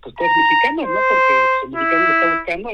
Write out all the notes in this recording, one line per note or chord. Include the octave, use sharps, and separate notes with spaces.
A#5
C5
E4